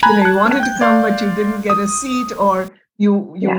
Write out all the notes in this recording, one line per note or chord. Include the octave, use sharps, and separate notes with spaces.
G#5 A#5 B5 F#6 G#6
A5 F#6
G5 G6
D5 F5 C6
D#6